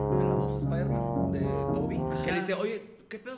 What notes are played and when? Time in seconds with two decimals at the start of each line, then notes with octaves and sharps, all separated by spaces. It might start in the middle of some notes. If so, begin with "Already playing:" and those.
Already playing: C#2 G#2
0.10 C#3 F#3
0.36 C#2
0.62 C#3 G#3
0.88 F#1 A#2
1.15 F#2 F3 G#3 C#4
1.41 C#2 C#3
1.67 C3 F3 A#3 D#4
1.94 D#2 C3